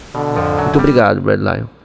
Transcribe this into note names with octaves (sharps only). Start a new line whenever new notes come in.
B2 D3
F2 F3
F#2 F#3
G3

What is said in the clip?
Olha aí. Muito obrigado, Red Lion.